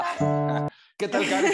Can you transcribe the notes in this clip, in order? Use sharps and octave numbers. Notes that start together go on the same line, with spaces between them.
D3 E5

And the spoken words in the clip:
Estás? ¿Qué tal, Gaby?